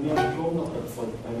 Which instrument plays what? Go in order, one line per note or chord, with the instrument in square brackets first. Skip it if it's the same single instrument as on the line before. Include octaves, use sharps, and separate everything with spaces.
[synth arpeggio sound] F#4 F#5 G5